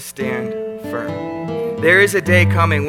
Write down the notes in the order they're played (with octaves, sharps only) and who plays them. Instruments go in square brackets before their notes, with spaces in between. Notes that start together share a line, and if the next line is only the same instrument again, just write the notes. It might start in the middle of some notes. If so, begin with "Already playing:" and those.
[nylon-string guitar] A3
D4
E3
A#3
A2
G2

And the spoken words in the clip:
stand firm. There is a day coming